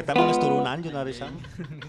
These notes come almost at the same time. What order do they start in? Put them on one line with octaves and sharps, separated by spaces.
B3 F4 G#3